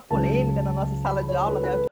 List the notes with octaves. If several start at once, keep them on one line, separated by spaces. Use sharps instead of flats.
C#2 C#3 F#3 A5
B5
C#5
B4
A4
B4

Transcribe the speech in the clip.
polêmica na nossa sala de aula, né?